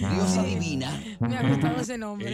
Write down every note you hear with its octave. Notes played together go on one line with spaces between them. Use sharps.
G2
F#2
A#2
C3
C#3
D#3